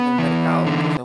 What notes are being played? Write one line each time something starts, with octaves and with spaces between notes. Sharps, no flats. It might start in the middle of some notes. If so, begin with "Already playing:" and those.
Already playing: B3
E3
D3